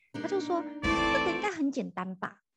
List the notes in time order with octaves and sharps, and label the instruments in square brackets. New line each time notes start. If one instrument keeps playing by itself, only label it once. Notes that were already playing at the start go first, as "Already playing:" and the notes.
[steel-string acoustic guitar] A#3 D4 D#4
[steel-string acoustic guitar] E3 A4 [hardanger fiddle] A3 C4 [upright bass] D#4 E4 [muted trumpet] D5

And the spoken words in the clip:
她、嗯、就说这个应该很简单吧？